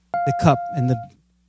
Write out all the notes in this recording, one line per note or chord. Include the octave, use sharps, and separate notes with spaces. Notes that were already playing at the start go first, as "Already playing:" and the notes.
F5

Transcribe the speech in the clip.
the cup and the